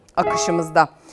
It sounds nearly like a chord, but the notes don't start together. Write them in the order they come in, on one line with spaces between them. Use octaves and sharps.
G#4 E5 C#6